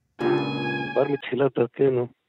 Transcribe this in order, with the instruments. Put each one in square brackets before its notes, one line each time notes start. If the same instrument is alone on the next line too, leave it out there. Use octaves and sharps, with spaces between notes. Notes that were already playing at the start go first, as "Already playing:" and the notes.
[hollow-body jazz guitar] C#2 A#2 [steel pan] D4 F4 G4 [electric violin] G#5